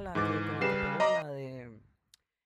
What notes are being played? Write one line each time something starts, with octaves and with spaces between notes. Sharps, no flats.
G#2 E3 D6 A6
C#3 G3 B4 C7 E7
D#5 A#5 B5 D6